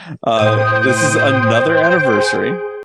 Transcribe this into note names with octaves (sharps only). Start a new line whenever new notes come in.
A2 C5 G5 D#6
G#4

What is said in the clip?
uh, this is another anniversary.